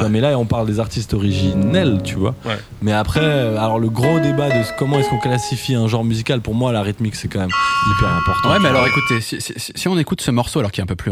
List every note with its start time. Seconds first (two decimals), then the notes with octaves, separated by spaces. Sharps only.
1.26 G1 C#3
3.15 D4
4.03 E4
4.50 E5
4.94 G#4
7.49 C#6 E6 F6 B6 F7
8.44 F#7
8.75 C#7 D7